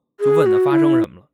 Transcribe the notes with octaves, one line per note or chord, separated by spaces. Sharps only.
G#4
F#4
E4